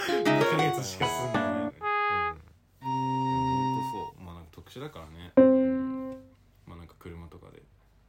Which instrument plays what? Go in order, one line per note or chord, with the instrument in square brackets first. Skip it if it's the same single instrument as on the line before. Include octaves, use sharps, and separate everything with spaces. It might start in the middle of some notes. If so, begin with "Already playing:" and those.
[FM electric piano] F4 G#4
[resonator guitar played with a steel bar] G#3 D#4 E5
A#4 C#5
F#5
[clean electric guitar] D#2 F#5 B5 [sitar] E4 G#4
[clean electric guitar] A2 A#3 [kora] D4
[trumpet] G#4
[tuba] C3 [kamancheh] A#5
[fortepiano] C4